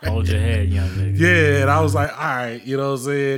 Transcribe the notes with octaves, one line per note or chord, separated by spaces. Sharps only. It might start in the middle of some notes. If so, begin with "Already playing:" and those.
F2
G2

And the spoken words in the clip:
Hold your head, young nigga. Yeah, and I was like, all right, you know what I'm saying?